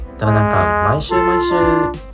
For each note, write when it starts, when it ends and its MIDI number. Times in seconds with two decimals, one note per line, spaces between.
0.23 1.01 56
1.10 1.92 65
1.10 1.40 69
1.51 1.91 62